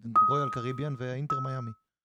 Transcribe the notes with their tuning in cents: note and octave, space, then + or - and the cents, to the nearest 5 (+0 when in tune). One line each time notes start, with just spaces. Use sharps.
D#6 +20
E6 -30